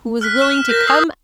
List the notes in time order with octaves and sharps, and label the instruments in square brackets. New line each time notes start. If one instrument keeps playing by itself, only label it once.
[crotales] F6 F#6 B6
E7
[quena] A#4 [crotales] G6 A#6 B6
[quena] D#6 [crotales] E6 C7 F#7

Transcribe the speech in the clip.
who was willing to come